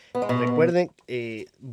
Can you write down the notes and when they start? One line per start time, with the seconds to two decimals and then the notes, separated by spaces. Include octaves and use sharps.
0.15 B3
0.22 G#3
0.29 B2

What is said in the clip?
Recuerden, eh,